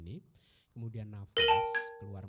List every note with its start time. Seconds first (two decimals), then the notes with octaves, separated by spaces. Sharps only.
1.37 A#4 A#6 D#7 F#7
1.48 G5 A5
1.75 G#6